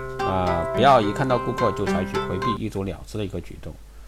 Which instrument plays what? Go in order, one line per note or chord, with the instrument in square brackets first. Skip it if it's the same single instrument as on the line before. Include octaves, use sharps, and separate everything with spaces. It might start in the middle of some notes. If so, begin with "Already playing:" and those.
Already playing: [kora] C3
[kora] C4 [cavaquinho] G4 G5
[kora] C3 [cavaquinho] E4 E5
[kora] G3
C3
C4
[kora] C3 [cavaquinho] C5
[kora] G3 [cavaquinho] G4
[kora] C3 [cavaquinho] A4
[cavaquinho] C5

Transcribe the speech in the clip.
啊，不要一看到顾客就采取回避、一走了之的一个举动。